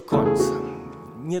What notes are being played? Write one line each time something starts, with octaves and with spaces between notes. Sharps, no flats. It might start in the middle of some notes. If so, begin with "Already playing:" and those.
E2 C#3 E3 A3 A4
G#4
F#4